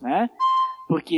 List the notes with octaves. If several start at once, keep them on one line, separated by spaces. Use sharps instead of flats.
C6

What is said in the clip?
né? Porque